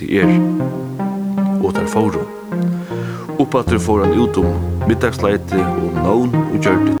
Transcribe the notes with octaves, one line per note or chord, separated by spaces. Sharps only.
F3 D#4
C3
G3
G3
G#3 A#4
G#3
F3
A#2
D#3
F2
D#3 G#4
F2
C3
F2
F4
F3 G4
A#2 F4
D#3 D#4
D#4
G#2 C#4